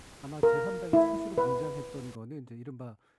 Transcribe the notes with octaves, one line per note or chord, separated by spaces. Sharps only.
A#4
E4
B4